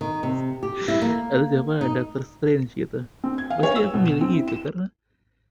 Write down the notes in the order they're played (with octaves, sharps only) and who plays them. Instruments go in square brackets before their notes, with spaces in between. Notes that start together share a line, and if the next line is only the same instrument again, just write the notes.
[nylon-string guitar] D#3
C3
G4
E4
A#3
D#4
[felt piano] C4
G#6
F5
C#5
E6
B2
E7
C4
E4
E7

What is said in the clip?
Atau siapa? Doctor Strange gitu. Pasti aku milih itu karena